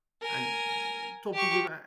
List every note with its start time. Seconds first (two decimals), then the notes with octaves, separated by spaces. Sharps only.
0.22 A#4 G#5
1.33 G4 C#6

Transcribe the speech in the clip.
yani topu